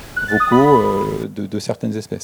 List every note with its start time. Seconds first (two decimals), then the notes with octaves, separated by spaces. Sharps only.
0.16 F#6
0.28 A6
0.40 D#6
0.52 B5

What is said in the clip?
vocaux de, certaines espèces.